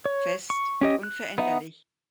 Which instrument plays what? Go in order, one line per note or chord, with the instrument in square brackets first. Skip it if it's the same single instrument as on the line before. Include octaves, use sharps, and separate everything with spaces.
[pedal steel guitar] C#5
C#6
C#4 G4 D#5
F#6
B3 D#4 E5 F#5